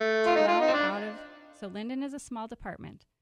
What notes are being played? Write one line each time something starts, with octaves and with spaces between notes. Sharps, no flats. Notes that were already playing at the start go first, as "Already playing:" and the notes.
Already playing: A3
F4
D#4
F4
D#4
C4
D4